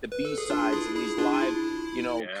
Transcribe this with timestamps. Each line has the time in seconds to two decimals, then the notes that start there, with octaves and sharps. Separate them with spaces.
0.12 B4
0.25 A4
0.38 G#4
0.50 D4 F4
0.72 E4 G#4
0.95 E4 G#4
1.18 D4 F4
1.33 F4
1.41 E4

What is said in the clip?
the B sides and these live, you know, Yeah.